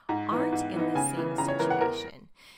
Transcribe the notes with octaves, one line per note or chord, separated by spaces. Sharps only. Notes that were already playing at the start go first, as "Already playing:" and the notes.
G#2 A#5
E3 B3 D#4
G#2
E3 B3 D#4
C#3 G#5
E3 B3
C#3 A#5
C#5
E3 B3 A#4
F#5
E2 A#4